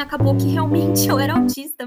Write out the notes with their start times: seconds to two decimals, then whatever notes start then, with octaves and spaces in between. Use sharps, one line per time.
0.20 F#2 A2
0.71 G2
1.36 G2 B3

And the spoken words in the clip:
acabou que realmente eu era autista